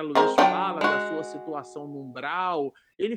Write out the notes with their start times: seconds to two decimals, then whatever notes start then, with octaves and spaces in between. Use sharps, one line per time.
0.15 G#3 C4 A#4
0.38 D3 F#3 D4 F4 G5 A#5
0.81 G#3 F#4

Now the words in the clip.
Luiz fala da sua situação no umbral, ele